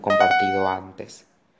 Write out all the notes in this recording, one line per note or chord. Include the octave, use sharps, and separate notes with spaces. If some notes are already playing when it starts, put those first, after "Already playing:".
D#5
F#5
F#5